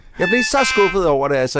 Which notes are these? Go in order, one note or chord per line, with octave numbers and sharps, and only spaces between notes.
A5
C4